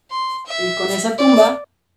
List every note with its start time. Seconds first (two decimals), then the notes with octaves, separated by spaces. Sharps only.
0.11 C6
0.46 E5
1.18 D5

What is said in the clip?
Y con esa tumba